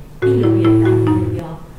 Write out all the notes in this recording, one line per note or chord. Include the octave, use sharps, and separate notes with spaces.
A2 F#4
A2 E4
A2 E4
A2 F#4
F#2 D#4